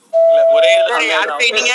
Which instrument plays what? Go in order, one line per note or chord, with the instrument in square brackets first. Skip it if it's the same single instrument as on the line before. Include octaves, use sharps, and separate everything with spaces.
[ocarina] E5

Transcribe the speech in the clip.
இல்ல ஒரே